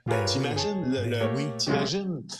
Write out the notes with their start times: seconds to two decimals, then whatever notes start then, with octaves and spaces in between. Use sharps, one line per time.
0.08 F4 G4 G#4 A#4 B4 C#5
0.56 G#4 C#5 A5
1.20 A3 A#3 G4 C#5
1.67 B1 C3 G#3 C#4 G4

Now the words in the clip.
Ben t'imagines oui, le, ben le- oui. t'imagines